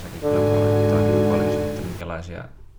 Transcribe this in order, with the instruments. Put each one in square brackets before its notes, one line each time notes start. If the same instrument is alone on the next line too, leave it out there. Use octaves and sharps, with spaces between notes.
[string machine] G#2 F#4 G#5 [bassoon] D3